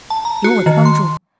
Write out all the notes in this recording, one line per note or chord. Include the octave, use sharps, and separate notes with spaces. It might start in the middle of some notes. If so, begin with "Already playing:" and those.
A5
A#5
F#4
D#3
C6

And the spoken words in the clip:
有我的帮助，